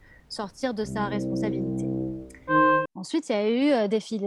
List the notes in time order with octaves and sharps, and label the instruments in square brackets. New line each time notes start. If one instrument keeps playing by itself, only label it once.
[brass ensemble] C2
[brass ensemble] D#3 [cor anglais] C5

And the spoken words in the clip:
sortir de sa responsabilité. Ensuite, il y a eu euh, des,